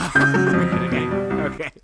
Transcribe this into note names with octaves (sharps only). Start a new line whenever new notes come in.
C#3 G6
F#3
F2
F2
B2
G3
C2